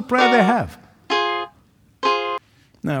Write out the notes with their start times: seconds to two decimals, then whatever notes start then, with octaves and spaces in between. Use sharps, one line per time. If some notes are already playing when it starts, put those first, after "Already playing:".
0.18 F#4 A#4 D5
1.10 F4 G#4 C5
2.03 F4 G#4 C5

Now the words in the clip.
prayer they have. Now,